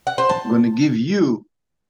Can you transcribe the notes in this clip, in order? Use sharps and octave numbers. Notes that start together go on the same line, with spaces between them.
F#5
C5
A5